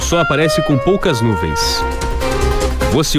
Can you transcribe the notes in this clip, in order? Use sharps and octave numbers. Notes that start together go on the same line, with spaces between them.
F5
D#5
C#5
A#4
G#4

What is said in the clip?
sol aparece com poucas nuvens. Você